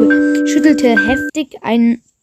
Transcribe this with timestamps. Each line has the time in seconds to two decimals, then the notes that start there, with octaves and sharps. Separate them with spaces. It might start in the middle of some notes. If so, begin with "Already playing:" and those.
Already playing: D4 F#4 B4 D5 E6
0.10 G6
0.97 G6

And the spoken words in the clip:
schüttelte heftig einen,